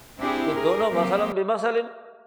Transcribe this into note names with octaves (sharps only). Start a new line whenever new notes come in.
C4 D4 E4 G4 G#4
G#4 A#4
F#3 A#3 C4 G4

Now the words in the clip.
کہ دونوں مسلم بھی مسلم